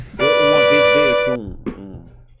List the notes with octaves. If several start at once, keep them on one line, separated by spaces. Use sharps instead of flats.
B4 D5